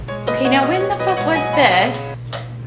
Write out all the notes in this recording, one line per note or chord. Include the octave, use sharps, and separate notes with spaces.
G#3 C#5
B2 B4 D#5
B2 C#5 F#5
B2 B4 D#5
F#3 C#5
F#3 B4 D#5
D#5
G#2 C#5 F#5
F#3 D#5 G#5
C#3 F#5 B5
C#3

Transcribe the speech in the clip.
okay. Now, when the fuck was this?